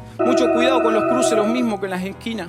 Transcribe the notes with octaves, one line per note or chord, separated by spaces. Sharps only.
E4 F#4 D#5 E5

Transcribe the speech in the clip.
Mucho cuidado con los cruces, los mismos que en las esquinas.